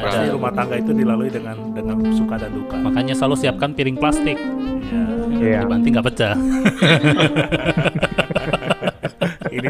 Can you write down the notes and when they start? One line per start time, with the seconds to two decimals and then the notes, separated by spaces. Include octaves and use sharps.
0.15 A3
0.51 G3
0.62 A3
1.58 A3
2.53 C4
3.96 D4
4.13 D#4
4.20 D4
4.44 C4
4.92 A#3
5.02 A3
5.11 A#3
6.35 C4
6.82 D4
7.30 D4
7.53 D#4